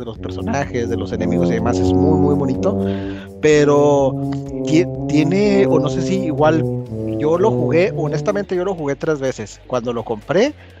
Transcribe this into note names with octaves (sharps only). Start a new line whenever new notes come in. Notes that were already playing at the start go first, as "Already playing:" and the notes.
F#2
F#2
F2
F#2
G2
C3
C#3
C3
C#3
C3
C3
B2
A2
B2
D3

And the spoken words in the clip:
de los personajes, de los enemigos y demás es muy muy bonito, pero ti- tiene, o no sé si igual yo lo jugué, honestamente yo lo jugué tres veces, cuando lo compré